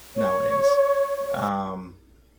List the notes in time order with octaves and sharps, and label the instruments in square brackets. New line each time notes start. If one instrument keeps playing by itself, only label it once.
[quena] C#5